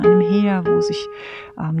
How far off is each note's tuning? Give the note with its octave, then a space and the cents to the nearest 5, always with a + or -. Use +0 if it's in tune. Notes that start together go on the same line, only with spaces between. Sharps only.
G#4 +15
G#4 -5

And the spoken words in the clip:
einem Heer, wo sich ähm,